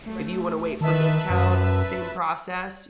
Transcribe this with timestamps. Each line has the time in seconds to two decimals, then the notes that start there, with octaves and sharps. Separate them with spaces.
0.06 A3
0.81 D#3 B4 E5 A5
1.30 F#2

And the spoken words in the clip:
If you want to wait for Midtown, same process.